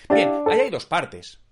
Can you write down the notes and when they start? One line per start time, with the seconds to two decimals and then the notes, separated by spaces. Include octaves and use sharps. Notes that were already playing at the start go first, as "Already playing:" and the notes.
0.10 D4 E4 G4 D5 F5
0.46 A4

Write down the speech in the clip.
Bien, ahí hay dos partes.